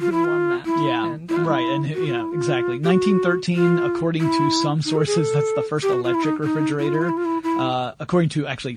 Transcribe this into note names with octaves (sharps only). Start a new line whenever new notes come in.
F4
E4
F4
E4
E4
F4
E4
F#4
F4
E4
F4
G4
F#4
F4
E4
D#4
A4
G#4
A4
G4
F#4
F4
E4
D#4
D#4
E4
F4
E4
F4
E4
F4
E4
E4